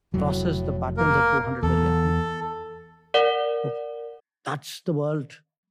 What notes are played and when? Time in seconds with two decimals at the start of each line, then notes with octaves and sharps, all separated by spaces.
0.14 F1 A2 F#3
0.97 A#3 A#4
1.63 E2 A4
3.14 A#4 D5 F#5